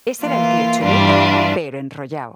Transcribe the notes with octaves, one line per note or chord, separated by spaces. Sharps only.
E3 A#3 F4
G2 E3 G3 D4 F4